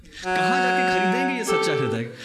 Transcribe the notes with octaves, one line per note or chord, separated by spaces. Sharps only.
F#3
G4 A4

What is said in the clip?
कहाँ जाके खरीदेंगे ये सच्चा हृदय?